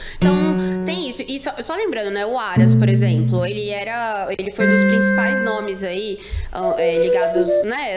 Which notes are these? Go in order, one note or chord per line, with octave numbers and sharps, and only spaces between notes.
F#3
B2 A3
G3 C5
E5
B4
B4
B4
E5
F4
D5